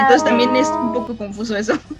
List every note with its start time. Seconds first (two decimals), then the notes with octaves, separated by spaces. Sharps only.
0.18 G#3 D#4
0.45 G#3
0.72 E4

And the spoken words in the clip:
Entonces también es un poco confuso eso.